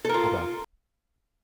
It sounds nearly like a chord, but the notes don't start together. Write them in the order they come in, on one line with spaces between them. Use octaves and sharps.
A4 A#4 F4